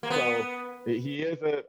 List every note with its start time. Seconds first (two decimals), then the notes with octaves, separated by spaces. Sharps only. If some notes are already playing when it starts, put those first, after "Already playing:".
0.03 A#3
0.10 B3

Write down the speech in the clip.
So he is a.